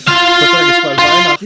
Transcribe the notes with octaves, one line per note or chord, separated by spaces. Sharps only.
F4 F5
F4